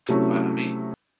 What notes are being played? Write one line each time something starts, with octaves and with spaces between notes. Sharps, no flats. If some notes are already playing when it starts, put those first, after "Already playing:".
C3 F#3 A3 C#4 E4